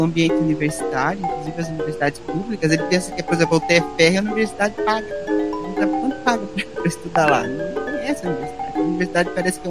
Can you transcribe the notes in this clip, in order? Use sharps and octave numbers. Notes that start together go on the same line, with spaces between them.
D#4 G4 C5 F5
E5
C#4 F#4 A#4 F5
G5
F#4 B4 F#5
F5
E5
F#4 A#4 C#5
C#4 F#4 B4
D5
D4 F4 A4 C5 D#5
F5
F#5
D4 F4 A4 C#5 G5
A5
G5
D4 F#4 A4 F#5
C#4 F#4 A4 F#5
F5
F5
E4 G#4 C#5 E5
D#5
D5
D#4 G#4 C5 D#5
F5
B5
F5
D#4 G4 C5 F#5
G5
C#5
F4 A4 C5
F4 A4 C#5
E4 G4 B4 D5
D#5
D5
C#4 F#4 A4 C#5
D#5
D5
E5
C#4 F4 A#4 C#5 F5
F#5
G5
D#4 G4 B4 F#5
F#4 A4 C#5 F5
F#5